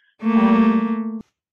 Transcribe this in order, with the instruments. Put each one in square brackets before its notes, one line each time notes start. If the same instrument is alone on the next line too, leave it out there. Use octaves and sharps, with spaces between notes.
[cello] A3 A#3